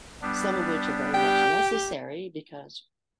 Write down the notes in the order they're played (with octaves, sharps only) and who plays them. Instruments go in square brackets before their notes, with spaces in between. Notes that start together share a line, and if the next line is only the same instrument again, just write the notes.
[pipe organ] G3 B3 D4
[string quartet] G4 [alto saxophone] G5